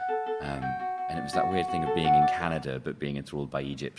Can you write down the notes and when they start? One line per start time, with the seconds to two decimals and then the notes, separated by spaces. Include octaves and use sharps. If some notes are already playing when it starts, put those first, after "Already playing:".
Already playing: F#5
0.08 A4
0.26 A4
0.44 F4
0.61 F#4 G5
0.79 F#4
0.98 F#4
1.15 D5
1.33 F#4
1.51 F#4
1.68 F#4
1.86 A4
2.04 F#4 F#5
2.22 D5
2.39 A#4